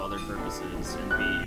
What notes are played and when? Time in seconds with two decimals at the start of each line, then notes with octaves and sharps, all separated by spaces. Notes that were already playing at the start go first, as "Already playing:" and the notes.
Already playing: D6
0.11 E3
0.36 B3 D4 F#4 A4
0.60 E3
0.85 G3 C4 F#4
1.10 A2 F#6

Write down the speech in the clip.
other purposes and be